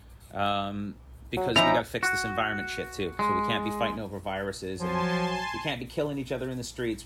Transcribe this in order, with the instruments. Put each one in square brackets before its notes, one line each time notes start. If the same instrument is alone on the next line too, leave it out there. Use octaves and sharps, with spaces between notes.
[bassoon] F#3
[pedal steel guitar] F3 D#4 E4 [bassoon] C#4 [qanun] A#5
[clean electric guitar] F#4
G#3
[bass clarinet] F3 [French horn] F#3 [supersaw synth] G#5 A5 C6